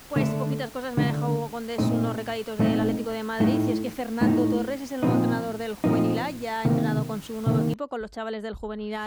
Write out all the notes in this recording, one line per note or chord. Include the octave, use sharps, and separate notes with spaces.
D3 A3 D4
D3 A3 D4
A#2 A3 C4 D#4
A#2 A3 C4 D#4
A2 A3 D#4
A2 A3 D#4
A#2 F3 C4 D#4
A#2 F3 C4 D#4
C3 D#3 A#3
C3 D#3 A#3